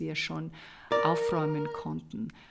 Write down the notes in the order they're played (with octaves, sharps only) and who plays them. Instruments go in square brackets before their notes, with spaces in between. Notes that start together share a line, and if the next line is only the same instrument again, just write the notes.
[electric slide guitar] A#4 [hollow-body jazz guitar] D5